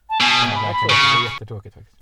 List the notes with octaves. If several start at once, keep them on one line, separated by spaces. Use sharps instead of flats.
A5
B2 G#5
A5
G#5
B5
B5
C#3 C#6